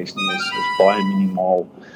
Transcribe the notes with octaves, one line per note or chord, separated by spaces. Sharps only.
D#6
G5
F6
B5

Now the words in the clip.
is nie is is baie minimaal.